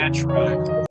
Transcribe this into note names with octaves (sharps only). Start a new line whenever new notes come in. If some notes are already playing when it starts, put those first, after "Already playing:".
Already playing: E2 C#3 E3
C#5
F#2 D#3 D#5
D#5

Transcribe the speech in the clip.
Metro,